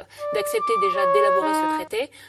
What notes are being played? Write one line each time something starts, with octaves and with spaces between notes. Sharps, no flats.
D5
D6
C#5
D#4